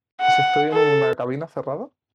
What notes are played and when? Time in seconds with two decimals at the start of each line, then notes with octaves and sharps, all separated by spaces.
0.21 F#5
0.72 A4